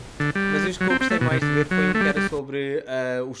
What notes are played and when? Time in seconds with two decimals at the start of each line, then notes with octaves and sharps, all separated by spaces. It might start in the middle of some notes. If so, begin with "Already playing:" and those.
0.20 D3
0.35 G3
0.81 F#3
0.90 C4
1.01 C4
1.10 A3
1.21 B2
1.31 C3
1.42 D3
1.71 F#3
1.95 A3
2.01 G3
2.17 G3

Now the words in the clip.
mas os que eu gostei mais de ver foi um que era sobre uh, os